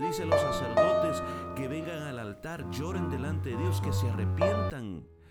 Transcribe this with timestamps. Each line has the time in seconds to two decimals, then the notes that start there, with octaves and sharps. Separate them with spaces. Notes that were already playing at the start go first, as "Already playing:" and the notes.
Already playing: A4
0.16 F#2
0.32 D5
0.47 F2
0.77 D#5
2.60 F2
2.89 F2
3.20 F#2
3.50 G2
3.81 G2
4.11 F#2
4.41 D5